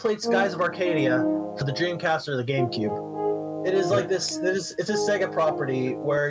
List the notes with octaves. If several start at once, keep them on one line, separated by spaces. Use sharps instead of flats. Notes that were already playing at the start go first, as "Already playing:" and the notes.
G#2 F3 A#3
D#4
G#2 D#3 F4
G#4
G#4
F4
D#4
G#2 D#3 G#4
F4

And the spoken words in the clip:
played Skies of Arcadia for the Dreamcast or the GameCube? It is like this. This it's a Sega property where